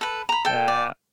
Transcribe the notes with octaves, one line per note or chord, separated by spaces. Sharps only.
A4 B4
A#5 B5
A4 G5
D5